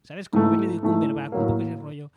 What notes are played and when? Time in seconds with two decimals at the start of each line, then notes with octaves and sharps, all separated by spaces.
0.33 G#2 E3 A3
0.83 G#2 E3 A3
1.32 A2 F#3 A#3